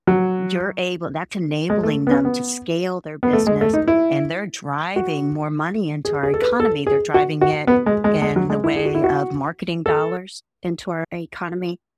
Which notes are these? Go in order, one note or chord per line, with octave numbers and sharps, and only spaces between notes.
F#3
G#3
A3
B3
C#4
B3
B3
A3
G#3
A3
D#4
E4
F#4
G#4
G#4
A4
B4
A4
G#4
F#4
F#4
B3
G#3
G#3
G#3
F#3
G#3
E4
G#4
F#4
E4
F#4
A4